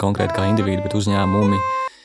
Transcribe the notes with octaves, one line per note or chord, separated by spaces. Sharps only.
F#4
E4
C4
D4
C5
B4
C5